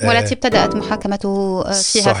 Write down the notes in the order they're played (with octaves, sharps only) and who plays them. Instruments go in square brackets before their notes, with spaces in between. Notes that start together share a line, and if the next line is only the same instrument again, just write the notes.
[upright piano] F#2 E3 G3 B3 E4 [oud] D3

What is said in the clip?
والتي ابتدأت محاكمته فيها صحيح.